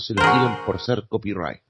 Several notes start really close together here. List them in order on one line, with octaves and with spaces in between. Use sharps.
C5 A#4 G#4 F#4